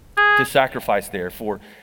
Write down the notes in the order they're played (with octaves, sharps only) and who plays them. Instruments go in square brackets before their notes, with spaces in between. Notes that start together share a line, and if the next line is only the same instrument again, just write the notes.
[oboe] G#4